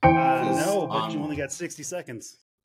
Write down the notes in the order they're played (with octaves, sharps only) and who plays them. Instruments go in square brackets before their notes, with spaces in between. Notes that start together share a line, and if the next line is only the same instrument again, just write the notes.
[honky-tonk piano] E3 C5 G5 C#7 D7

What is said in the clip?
uh, no, but you only got sixty seconds.